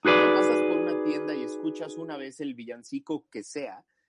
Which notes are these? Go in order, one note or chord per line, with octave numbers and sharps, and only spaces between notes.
D#4 F#4 G#4 B4 D5